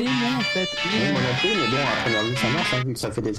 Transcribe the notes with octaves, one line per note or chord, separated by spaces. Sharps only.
C#3
D5
A3
G3
F#2
G#4
A4
B2
C#2
C#5
A2
G#3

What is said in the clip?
oui, non, en fait. Oui, Oui, moi non. non plus, mais bon, à première vue, ça marche, hein, vu que ça fait des